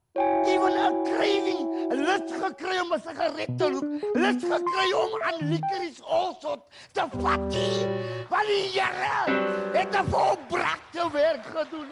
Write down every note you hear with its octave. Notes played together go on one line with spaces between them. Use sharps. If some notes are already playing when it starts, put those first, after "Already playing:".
E4 F#4 C#5 G5 G#5
B2
F#4
D4
G#4
B3
F4
C6
A4
E5
D#3
G5
D#2 G3 B3
A#2 F#4 C#5 D5
F#3 G3 B3 C4 D4